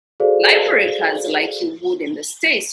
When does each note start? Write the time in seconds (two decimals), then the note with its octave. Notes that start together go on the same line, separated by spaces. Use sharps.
0.20 F#4 G#4 A4 C5 D5 F5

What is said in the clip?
library cards like you would in the States.